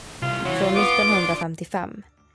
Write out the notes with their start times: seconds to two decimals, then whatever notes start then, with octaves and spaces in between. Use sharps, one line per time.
0.22 C2 F4
0.45 E3 F#3
0.62 F4
0.76 B3 D6
1.10 D4